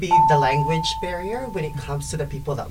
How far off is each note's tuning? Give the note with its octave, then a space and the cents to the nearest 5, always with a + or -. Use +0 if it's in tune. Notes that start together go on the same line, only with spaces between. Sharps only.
A5 +15